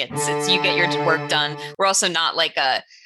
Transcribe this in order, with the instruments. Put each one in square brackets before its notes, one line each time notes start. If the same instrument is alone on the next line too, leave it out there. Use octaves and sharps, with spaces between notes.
[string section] D3 A4